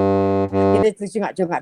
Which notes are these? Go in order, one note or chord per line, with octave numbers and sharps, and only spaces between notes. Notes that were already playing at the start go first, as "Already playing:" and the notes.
Already playing: G2
G2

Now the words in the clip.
Kita tercungap-cungap.